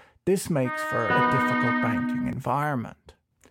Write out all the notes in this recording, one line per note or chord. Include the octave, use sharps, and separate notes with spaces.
D#4
B3